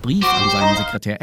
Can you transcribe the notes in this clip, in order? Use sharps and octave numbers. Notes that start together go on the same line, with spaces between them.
F#4 C5 D6
G4
D#4 D#5
F5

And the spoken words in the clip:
Brief an seinen Sekretär